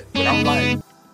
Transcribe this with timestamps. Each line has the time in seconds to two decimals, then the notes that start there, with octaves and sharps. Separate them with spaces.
0.16 F#2 C#4
0.30 C#3 G#3 B3 D#4
0.45 F#2 B3
0.59 C#3 G#3 D#4